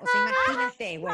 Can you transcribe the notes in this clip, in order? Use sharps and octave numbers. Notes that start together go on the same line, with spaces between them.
B4
C5
B4